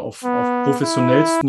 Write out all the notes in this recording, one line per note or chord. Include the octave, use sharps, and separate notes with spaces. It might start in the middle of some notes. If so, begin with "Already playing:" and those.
B3
E4